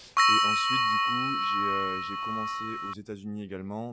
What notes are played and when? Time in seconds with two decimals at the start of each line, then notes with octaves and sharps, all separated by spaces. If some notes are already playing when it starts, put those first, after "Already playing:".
0.17 C#6 E6 A#6